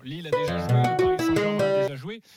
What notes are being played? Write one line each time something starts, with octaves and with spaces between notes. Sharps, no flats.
B4
F2
B2
F#4
F#4
E4
G#3
G3